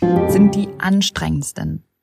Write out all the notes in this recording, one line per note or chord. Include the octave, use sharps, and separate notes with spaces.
F3 F4
F2 G4
C#3 G4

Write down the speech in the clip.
sind die anstrengendsten.